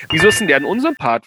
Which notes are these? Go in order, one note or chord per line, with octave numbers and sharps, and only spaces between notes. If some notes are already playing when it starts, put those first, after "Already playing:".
F7
A6
F7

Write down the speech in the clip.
Wieso ist denn der ein Unsympath?